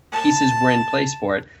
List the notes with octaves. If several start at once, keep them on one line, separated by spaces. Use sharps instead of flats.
A5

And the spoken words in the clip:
pieces were in place for it.